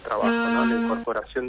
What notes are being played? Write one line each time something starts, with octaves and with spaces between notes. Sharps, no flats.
A#3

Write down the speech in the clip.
trabajo, ¿no? La incorporación